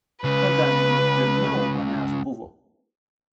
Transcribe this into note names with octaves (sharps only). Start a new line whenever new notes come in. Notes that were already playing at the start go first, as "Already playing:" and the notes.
C#2 C#3 B4